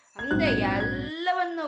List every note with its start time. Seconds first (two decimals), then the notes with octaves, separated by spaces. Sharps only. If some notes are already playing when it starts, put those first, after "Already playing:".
0.19 G#6
0.31 A#1 G#2 F#3 C4 F#6
0.47 G#6
0.80 G#6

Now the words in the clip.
ಅಂದೆ ಎಲ್ಲವನ್ನು